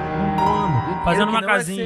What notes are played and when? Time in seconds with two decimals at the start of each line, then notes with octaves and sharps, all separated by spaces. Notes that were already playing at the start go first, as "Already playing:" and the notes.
Already playing: E1 D#2 D#3 F#3
0.38 A#5
0.46 B5